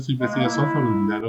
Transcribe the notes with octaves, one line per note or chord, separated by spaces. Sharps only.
G#3
A#3
E4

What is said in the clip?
su investigación sobre el milagro